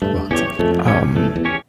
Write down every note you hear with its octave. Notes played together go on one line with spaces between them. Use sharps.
G2 A3
E2 C#4 G4 C#5
F2 A3
C#4 G4 C#5
E2 A3
E2
C#4 G4 C#5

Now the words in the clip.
Wahnsinn. Ähm,